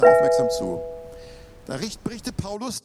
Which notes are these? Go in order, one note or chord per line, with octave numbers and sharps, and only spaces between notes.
B4 E5 G#5